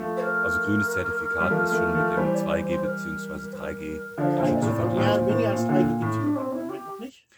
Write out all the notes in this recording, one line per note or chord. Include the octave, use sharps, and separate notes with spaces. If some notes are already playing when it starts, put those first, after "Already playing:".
Already playing: F3 A3
C5
A#4
G3
F3 A3
F3 A3
F3 A3
E3 G3 C5
D5
C5
C5
A#4
C5
A#4
D3 F3 C5 D5
A#2 D3
E5
D5
A2 C3
A#2 C5 D5
A2
A#2
A2
A#2
A#2 D3
A#2
A2
D4
C4
E4
G4